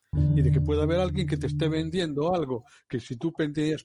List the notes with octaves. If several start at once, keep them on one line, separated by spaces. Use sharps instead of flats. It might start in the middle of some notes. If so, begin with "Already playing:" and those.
E2 D3 D4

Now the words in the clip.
Y de que pueda haber alguien que te esté vendiendo algo que si tú tenías